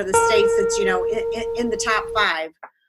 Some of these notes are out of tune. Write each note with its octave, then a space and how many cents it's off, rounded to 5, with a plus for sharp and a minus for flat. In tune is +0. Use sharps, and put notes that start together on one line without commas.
A#4 -20